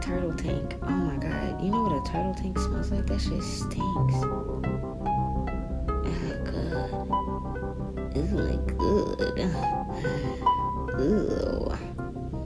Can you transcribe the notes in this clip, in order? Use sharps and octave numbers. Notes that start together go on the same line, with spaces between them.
C#4
C#5
C#4
F#4
B5
G#5
G#4
C#5
G#4
B5
G#4
E5
G#5
E5
G#4
C#5
B4
B5
B4
E5
B4
B5
B4
G#5
B4
B5
B4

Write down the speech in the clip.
turtle tank. Oh my god. You know what a turtle tank smells like? That shit stinks. Ah, good. Isn't it good? Ew.